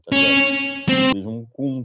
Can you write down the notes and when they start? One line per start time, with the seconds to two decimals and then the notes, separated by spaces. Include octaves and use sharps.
0.12 C#4
0.89 C4